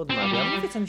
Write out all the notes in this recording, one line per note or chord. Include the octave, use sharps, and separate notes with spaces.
C4
G3
G3